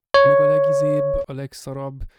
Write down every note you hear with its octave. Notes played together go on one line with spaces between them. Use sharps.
C#5